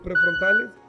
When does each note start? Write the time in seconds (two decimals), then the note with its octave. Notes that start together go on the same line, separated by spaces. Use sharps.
0.15 F#6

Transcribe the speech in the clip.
prefrontales